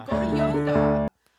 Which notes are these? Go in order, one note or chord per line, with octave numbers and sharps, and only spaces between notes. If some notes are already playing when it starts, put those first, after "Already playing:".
D2 D5
D3
E5
D3
D5
D2